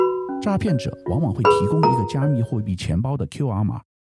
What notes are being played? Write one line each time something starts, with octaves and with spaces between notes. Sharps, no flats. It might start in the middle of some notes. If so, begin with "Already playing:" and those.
Already playing: F#4 B4 B5
C#4
C#5
F4
G#4 B4 B5
F4 A#4 A#5
C#5